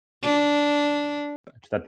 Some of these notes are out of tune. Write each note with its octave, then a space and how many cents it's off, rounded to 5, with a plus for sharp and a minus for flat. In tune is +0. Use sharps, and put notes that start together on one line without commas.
D4 -10